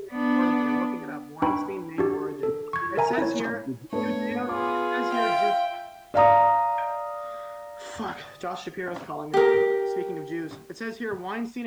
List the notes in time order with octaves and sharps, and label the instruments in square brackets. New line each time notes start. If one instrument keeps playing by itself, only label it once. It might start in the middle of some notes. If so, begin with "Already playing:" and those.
[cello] B3 D4
[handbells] D4 D#4 B4 G5 B5 C#6
D4 F#4 G4
A4
C#6 G#6
A#4 E5 G#5 A#5
E4 C#5
[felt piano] A3 B3 D4 [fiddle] C#5
[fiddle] B3 G#4 [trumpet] F4 [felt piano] D6
[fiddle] E5 G5 [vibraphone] F5
[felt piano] D5 F5 A#5 D#6
[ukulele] G4 A#4